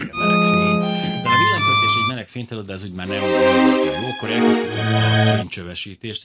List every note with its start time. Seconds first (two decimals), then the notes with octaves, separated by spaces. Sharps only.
0.16 F3 G#3 D#6
0.83 G5
1.26 G#2 C6 A6
1.59 D6
3.03 C4 D#4 G4 C5
3.73 G#5 G#6
4.19 A#3 D#4 F#4 G#4 A#4
4.62 A2 D#5 F#5 G6 G#6